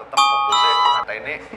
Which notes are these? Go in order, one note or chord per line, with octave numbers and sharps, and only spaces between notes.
G#5 C#6 D#6
B5 E6